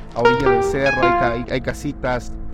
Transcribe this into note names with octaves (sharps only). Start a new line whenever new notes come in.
A#4
G4
G#5
F4